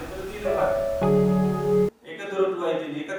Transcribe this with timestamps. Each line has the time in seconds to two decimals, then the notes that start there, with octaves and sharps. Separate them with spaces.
0.45 C#5 D5 E5
1.02 D3 F#3 G#4